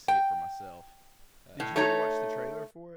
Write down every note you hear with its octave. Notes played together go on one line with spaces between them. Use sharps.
G5
A2
A3 D#4 C#5 A#5